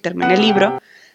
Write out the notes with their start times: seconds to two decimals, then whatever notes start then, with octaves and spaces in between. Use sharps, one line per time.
0.22 B3 F#5
0.39 C3
0.47 G5
0.56 C3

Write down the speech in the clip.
terminé el libro,